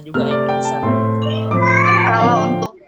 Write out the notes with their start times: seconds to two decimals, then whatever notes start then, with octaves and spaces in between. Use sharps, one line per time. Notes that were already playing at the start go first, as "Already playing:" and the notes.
0.14 C3 A3 C4 F6
0.31 D5
0.49 G5
0.65 A5
0.82 A2 A3 C4 C6
1.51 A2 F3 C4 D6
1.68 C6
1.85 D6
1.97 A5
2.08 G5
2.19 D3 F3 C4 F5
2.36 G5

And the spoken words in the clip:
juga yang terbesar. Kalau untuk